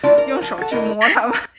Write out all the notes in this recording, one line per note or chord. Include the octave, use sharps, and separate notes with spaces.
A3 D4 E4 F4 D5
A#4
F3
F#4 A4
A2 D3 E4 A#4 D#5